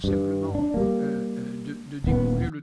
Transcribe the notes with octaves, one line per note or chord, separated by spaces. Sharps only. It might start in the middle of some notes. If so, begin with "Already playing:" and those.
G2
D4
G3 A#3
D#1 B3